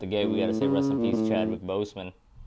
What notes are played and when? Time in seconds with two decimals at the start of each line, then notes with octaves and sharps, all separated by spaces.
0.22 A2
0.61 C#3
0.98 A#2
1.12 A#2
1.16 A2
1.36 A2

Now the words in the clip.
the gate, we got to say rest in peace, Chadwick Boseman,